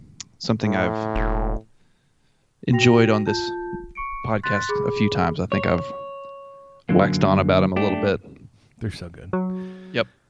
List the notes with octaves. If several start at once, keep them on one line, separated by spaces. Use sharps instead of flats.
A2
E1
F#4 G5 A#6 F7
F4 A5 G6
C#6 C#7 D7
C6 F#6 A6 B6
G#4 B5 D6
C#5
F#2 D3 F#3 A#3
A3 D4 G4
F#3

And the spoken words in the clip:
something I've enjoyed on this podcast a few times. I think I've waxed on about them a little bit. They're so good. Yep.